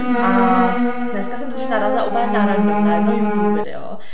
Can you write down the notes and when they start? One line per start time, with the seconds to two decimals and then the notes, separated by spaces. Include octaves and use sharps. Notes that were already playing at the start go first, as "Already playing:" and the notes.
Already playing: B3
1.52 C4
2.09 G#3
3.21 G#3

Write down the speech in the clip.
A dneska jsem totiž narazila úplně na random, na jedno YouTube video,